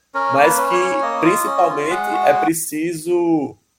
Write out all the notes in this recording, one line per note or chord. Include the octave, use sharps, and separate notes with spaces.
C#4 A#4
A#3
B4
C#4
C#5
C#4
A#3 D#5
F4
C#4
F4
G#3 F#5
F#4